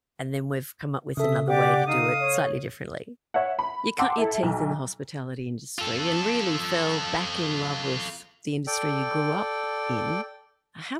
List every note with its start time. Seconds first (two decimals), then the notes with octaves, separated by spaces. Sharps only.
1.17 C#3 A4 E5 D#6
1.48 G4 D5 F#5 D6
1.87 D#4 F5 D#6
2.20 C#5
3.34 C#5 E5 F#5
3.59 B5
3.99 F#5 G5 A5 C6 D6 E6
4.18 E4 A4
4.43 B1
5.79 F4 A4
8.67 A4 D5 G5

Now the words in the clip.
And then we've come up with another way to do it slightly differently. You cut your teeth in the hospitality industry and really fell back in love with the industry you grew up in. How